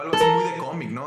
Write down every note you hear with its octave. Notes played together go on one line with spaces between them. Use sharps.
A4
A#4